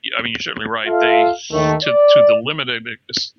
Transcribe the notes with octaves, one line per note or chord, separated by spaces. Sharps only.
F4 A4 E5 F5
D#2 D#3 A3
D5